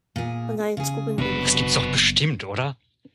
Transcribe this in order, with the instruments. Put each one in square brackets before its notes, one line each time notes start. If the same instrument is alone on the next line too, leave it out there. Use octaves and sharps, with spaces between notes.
[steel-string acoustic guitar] A#2 G#4
C#3 G#4
[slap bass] F#1 B3 D4 [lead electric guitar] C3 B4 [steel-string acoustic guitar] F#4